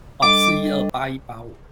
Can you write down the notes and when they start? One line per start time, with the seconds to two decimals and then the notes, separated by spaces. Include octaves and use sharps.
0.22 G3 D4 A4 D#5 D6
0.64 G3 D4 A4 D#5